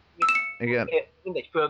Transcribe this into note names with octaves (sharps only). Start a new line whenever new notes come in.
E6
E7
C#7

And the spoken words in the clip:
Igen. eh, mindegy,